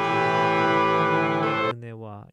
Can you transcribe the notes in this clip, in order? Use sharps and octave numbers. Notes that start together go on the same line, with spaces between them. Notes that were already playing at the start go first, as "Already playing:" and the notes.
Already playing: A2 E3 G4 B4
A2 A4 C5